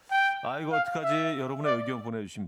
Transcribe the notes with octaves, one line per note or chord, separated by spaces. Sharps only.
G5
F5
E5
D5